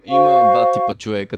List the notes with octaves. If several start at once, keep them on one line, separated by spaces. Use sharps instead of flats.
F#4 C5 F5 C#6